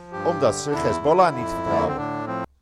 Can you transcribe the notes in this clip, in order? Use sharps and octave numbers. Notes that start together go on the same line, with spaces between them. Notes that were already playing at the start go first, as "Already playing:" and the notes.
Already playing: F3
G2 G4
D3
D4
E2 E4
D3
F2
D3 A3
A#3
C4
A2 D4
F3 C4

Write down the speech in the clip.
Omdat ze Hezbollah niet vertrouwen.